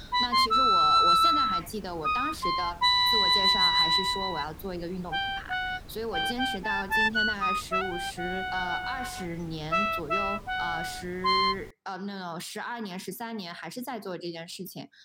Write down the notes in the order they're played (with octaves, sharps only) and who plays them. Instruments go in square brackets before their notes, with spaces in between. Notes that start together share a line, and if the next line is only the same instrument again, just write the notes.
[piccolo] B5
C6
E6
D#6
C6
B5
G5
F#5
G5
G5
A5
A5
F#6
D#6
E5
F#5
G5
F#5
E5
E5
F#5
C6